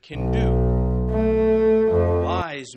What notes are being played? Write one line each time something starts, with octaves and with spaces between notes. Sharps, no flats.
B1
A3
F2